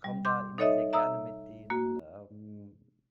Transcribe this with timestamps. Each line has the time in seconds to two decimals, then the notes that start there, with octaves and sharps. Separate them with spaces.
0.04 G3
0.25 C6 D6 G6
0.58 D#4 A4 C#5 D#5 E5 D#6
0.93 E5 A#5 D#6 E6
1.70 A#3 F#4